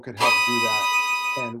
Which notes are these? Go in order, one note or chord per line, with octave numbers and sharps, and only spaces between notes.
B5 D#6